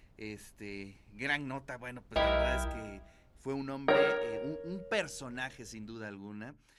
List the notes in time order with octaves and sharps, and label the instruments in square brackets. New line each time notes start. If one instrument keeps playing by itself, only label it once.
[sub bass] B1 [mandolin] E4 G4 A#4 [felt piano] D#5
[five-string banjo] A#4 C#5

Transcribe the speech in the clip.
este, gran nota, bueno, pues la verdad es que fue un hombre, eh, un, personaje sin duda alguna,